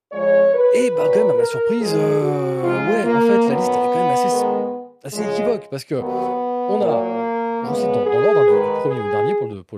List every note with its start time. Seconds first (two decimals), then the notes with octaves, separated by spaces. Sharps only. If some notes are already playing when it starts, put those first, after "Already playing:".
0.12 F2 F3 G#3 C#5
0.54 B4
0.96 A#2 F#3 B4
1.37 A#4
1.79 F#2 F3 G#3 G#4
2.21 F#4
2.63 G#2 F3 G#3 F4
3.04 A#3
3.46 F#2 D#3 F#3 B3
4.30 G#2 D#3 G#3
5.13 F#2 C#3 F3 G#3
5.96 D#2 D#3 F#3 B3
6.80 A#2 F#3 A#3
7.63 F#2 C#3 G#3 B3
8.05 G#4
8.46 G#2 D#3 G#3 B4
8.88 G#4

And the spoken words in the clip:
Et bah quand même à ma surprise, euh, ouais, en fait la liste elle est quand même assez, assez équivoque parce que on a je vous cite dans, dans l'ordre hein, du, du premier au dernier pour le, pour